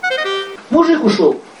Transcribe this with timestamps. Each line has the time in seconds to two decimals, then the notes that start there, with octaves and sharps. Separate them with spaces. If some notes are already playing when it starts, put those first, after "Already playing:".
0.03 F#5
0.11 C5
0.18 D#5
0.25 G4